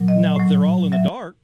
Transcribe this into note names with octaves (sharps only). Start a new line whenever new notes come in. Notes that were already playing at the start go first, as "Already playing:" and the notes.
Already playing: A#2 F#3
D#5
A2 F#3
F#3 E5